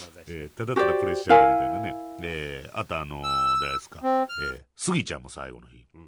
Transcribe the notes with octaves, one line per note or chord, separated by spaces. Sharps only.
F#4 G4 C5 D5
E4 A#4 F5 G#5
E6
C4
F6